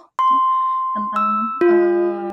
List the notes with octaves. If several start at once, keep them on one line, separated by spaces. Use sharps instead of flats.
C6
E6
F4